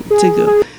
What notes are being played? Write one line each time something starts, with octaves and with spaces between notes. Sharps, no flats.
G#4
G#4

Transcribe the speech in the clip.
这个